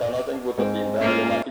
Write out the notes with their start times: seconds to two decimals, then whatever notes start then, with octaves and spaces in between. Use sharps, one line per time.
0.58 G#2 C4 G5
1.00 A#3 C#4 F4